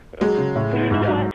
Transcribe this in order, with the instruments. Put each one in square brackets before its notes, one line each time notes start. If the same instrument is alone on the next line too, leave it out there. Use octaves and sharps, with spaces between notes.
[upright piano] F#3 [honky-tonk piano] G#3
[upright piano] C#3
A2
B3
G#2
F#3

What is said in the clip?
You know yes, what?